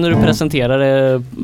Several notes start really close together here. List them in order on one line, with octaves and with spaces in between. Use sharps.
A#2 D3 A3